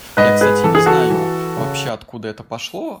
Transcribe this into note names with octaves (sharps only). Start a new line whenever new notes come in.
G#2 B4 D#5
G#4 B4
E3 A4
G#4
F#4 A4
E3
C#3